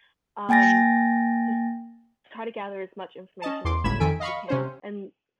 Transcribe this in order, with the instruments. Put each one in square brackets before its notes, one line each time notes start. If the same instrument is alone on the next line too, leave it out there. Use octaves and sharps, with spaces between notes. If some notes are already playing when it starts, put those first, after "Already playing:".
[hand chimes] A#3 G5 G#5 A6 A#6
[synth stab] C#4 D#5 A5
E2 C6 D6
G1 C#2 A2 B5 G#6 E7
F2 D#3 A4 G#5 B6 D7
D#5 F5 B5 C#6
C3 C#4 C5